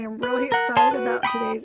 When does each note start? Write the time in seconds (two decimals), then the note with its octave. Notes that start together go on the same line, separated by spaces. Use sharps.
0.23 B4
0.52 A#4 F#5
0.77 G#4 C#5 A5 C6
0.91 F#4 B4
1.23 G5 B5 C#6 D#6